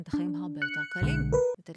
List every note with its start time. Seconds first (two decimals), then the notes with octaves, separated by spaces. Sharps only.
0.13 D4
0.62 F#6 C#7
1.02 B1 D3 G#3
1.32 A#4 B4